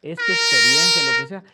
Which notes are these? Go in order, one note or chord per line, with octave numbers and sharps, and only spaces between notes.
A#4